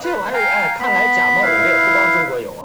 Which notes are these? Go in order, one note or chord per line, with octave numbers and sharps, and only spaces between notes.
B4
F5 G5 G#5 A#5
B3 B5
E4 B4 F5